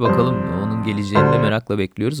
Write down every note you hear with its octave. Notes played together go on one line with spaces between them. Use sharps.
F2 C3 G3 C5
D2 D3 G3 C5